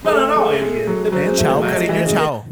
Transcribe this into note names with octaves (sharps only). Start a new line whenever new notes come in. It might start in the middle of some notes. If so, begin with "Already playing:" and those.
G#3 C5
A3 A4
G#3
G#3
F#3
F#3 C5
G#3
A3
G#3
F#3 D#5
E3
C#3